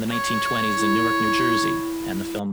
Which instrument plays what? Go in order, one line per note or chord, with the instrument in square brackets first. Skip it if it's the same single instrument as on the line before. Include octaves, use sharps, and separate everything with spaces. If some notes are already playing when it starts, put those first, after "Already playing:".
[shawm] C#5
[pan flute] E4